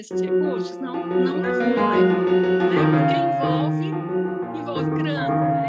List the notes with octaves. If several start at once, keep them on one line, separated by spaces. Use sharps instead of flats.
F#3
F#3
F3
F3
F#3
F#3
B3
A#3
G#3
F#3
F3
F#3
F#3
F3
D#3
C#3
D#3
F3
F#3
F3
A#2
D#3
D#3
C#3
D#3
C#3